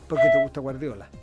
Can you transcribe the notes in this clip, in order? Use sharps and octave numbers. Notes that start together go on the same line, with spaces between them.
E5